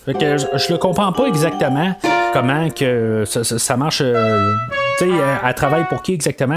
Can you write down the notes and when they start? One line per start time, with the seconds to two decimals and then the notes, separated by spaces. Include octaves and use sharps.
0.14 G4 C5 F#5
0.41 G#4 F5
1.15 D4 G4 A#4 F#5 G#5
1.52 G3 F#5 G5
2.04 F4 A#4 D5
4.15 E5
4.70 C#5
5.08 G3
5.61 F#4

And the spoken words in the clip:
que je, ne le comprends pas exactement comment que ça, marche. Euh, sais, elle, travaille pour qui exactement?